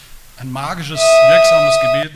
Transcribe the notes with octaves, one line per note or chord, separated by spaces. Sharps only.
E5 D#6